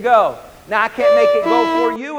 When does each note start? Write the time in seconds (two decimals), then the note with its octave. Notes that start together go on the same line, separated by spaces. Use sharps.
1.01 D5
1.43 E4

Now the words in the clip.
go. Now I can't make it go for you